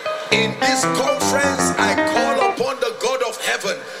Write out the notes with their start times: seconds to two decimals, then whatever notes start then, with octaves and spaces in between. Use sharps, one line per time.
0.06 D#5
0.32 C2
0.62 C4
0.83 E3
1.07 D5
1.21 G2
1.43 F#2
1.59 F2
1.79 G2
1.98 D#4
2.16 A#3
2.41 G4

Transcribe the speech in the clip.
In this conference, I call upon the God of heaven.